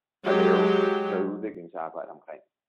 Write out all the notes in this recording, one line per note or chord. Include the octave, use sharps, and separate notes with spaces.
F#3 G#3 G4